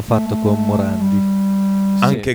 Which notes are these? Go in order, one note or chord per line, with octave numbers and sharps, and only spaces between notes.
A3
A3
G3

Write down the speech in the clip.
fatto con Morandi. Sì. anche